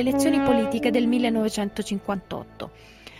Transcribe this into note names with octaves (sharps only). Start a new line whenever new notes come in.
C#4
D4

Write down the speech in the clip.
elezioni politiche del 1958.